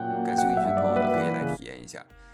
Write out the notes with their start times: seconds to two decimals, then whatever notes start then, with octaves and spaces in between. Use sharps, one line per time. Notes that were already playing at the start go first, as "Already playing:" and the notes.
Already playing: A#2 F#3 C#4 F#5 G5
0.12 A#3
0.29 G5
0.38 F#3 F#5
0.50 F#5
0.57 E5
0.64 G2
0.77 D5
0.90 A#3
0.96 B4
1.15 E3
1.41 C#3